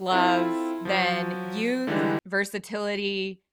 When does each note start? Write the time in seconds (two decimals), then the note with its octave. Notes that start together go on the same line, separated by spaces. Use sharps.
0.11 C4 E4 F4 A4
0.85 F3 F#3
1.87 D3 E3 G3 G#3 D4 D#4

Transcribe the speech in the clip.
love than youth versatility,